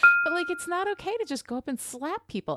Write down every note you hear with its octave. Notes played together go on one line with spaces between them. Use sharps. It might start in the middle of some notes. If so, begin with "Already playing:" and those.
F6 D#7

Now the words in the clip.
But like, it's not okay to just go up and slap people.